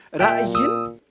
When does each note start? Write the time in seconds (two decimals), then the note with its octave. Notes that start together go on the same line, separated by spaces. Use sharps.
0.20 A#2 E5 G5
0.55 D#6 E6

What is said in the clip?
ራእይን